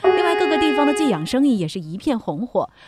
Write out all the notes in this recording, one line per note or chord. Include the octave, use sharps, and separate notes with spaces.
F#4 G#4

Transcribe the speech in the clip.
另外，各个地方的寄养养生意也是一片红火。